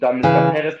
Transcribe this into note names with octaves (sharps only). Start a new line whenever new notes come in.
C#3 E3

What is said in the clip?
dann ist der Perez